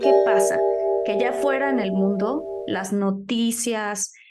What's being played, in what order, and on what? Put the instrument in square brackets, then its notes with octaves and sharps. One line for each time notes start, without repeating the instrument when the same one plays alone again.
[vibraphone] G4 A#4 D5 E5 G#5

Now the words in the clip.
¿Qué pasa? Que allá afuera en el mundo, las noticias,